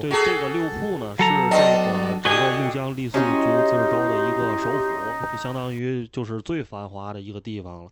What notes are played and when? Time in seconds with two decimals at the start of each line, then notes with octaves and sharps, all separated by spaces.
0.11 F#4 G#4 A4
1.19 F#3 A4 A#5
1.51 B3 D4 D#5
2.25 D3 F#4 G4 D#5 G#5
3.14 C#4 D#4 E4 F#4 G4 D#5 C6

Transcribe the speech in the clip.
对，这个六库呢是这个整个怒江傈僳族自治州的一个首府，就相当于就是最繁华的一个地方了。